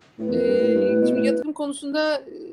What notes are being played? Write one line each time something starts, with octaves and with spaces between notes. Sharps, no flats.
A2 B4
E2
F2
G2
A2
G2
A2
B2
A2